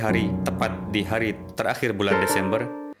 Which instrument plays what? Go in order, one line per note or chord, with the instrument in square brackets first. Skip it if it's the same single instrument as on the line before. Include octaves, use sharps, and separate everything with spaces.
[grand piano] F1 B1 F#2
[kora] A4 A#4 C5
[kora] D4 [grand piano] A#5